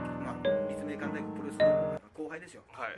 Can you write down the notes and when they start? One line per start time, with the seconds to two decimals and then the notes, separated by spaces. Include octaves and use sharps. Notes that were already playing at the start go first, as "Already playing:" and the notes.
Already playing: E2 B2 F#3 B3 D4
0.45 G2 D#3 G#3 C#5
1.02 G#2 D#3 F#3 A3
1.60 D#2 C#3 F#3 A#3 D4 D#5